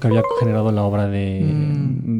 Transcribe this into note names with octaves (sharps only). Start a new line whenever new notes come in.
B4
C#5
C6
A#4
B4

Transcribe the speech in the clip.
que había generado la obra de, Mm.